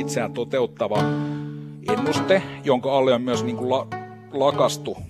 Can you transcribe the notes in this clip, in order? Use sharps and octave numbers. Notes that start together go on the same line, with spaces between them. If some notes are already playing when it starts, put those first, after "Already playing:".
Already playing: D3 A3 C#4
D3 A3 D4
B3
C#4
D4
C#3 G#3 E4
A2 F#3 A3
F#4
D3 G#3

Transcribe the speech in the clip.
itseään toteuttava ennuste, jonka alle on myös niin kuin la, lakastu